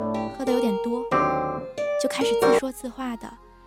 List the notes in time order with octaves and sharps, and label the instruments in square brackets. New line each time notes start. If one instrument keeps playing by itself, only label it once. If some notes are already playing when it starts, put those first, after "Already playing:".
Already playing: [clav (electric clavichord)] A2 A3 D4
[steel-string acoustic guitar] G4
A#4
[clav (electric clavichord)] D#2 D3 F#3 C4 G4 [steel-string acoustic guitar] C5
[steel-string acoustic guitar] D5
A#4
[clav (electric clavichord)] D3 G3 C4 F#4 [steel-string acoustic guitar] A#4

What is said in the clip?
喝的有点多，就开始自说自话的。